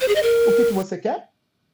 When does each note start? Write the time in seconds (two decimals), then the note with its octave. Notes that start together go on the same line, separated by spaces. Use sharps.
0.01 C5
0.08 G#4
0.15 D#5
0.23 A#4